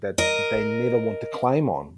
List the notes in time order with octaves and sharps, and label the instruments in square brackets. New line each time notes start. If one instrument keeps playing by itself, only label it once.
[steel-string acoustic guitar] A#4 D#5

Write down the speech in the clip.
that they never want to claim on.